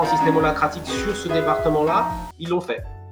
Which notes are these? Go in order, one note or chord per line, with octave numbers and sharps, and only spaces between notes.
B3 D#4 F4 A#4 D5 F5
D#3 F#3 G#3 C#4 D4
C4 F#4 G#4 B4
F4 G#4 B4 E5
F3 A3 D#4